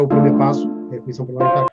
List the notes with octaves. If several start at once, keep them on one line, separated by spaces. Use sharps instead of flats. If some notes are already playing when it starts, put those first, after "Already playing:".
A3 D4 F4
F4 C5 F5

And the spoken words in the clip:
o primeiro passo, é a Comissão Parlamentar que